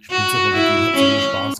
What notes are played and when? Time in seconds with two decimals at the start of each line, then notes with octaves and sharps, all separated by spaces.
0.10 F#4
0.53 E4
0.94 C#4